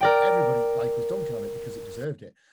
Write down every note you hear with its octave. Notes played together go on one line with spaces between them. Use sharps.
A#4 D5 G5